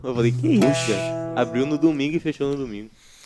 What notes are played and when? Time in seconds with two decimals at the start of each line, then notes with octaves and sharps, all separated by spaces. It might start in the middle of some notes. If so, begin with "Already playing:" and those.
0.15 B2 C4
0.62 E3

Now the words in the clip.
Eu falei, que isso, Puxa. cara? Abriu no domingo e fechou no domingo.